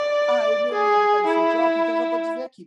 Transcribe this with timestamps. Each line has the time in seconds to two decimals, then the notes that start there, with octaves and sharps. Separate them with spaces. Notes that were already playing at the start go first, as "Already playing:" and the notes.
Already playing: D5
0.72 G#4
1.27 E4